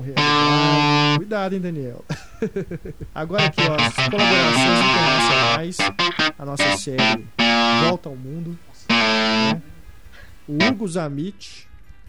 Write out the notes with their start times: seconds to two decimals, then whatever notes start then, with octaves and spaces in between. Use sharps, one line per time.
0.18 D3
3.39 D#3
3.59 D3
3.79 A#2
3.98 C3
4.19 A#2
4.31 C3
4.44 A#2
4.56 C3
4.69 A#2
4.81 C3
4.94 A#2
5.06 C3
5.18 A#2
5.31 C3
5.43 A#2
5.80 G2
5.99 F3
6.19 D#3
6.60 G2
6.99 A2
7.40 A#2
8.90 A#2
9.01 A2
10.61 A2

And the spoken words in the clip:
realidade. Cuidado, hein, Daniel? Agora aqui, ó, as colaborações internacionais. A nossa série Volta ao Mundo, Nossa, quadro. né? O Hugo Zamit,